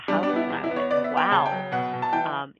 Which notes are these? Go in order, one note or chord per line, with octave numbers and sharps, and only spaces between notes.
G3 D4
D4
B3
E4
E2
E4
B3
C#5
B3 D5
E5
B3
G5
C#3 A5
G5
F#3
B2 F#5
B2
A5
E3 G5